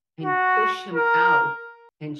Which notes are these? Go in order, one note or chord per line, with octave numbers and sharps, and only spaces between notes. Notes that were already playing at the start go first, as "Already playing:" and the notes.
F#4
A#4